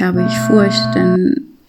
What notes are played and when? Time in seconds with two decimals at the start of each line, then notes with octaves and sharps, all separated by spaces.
0.13 B2 A3
0.37 B2
0.60 B2
0.84 B2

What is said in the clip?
habe ich Furcht, denn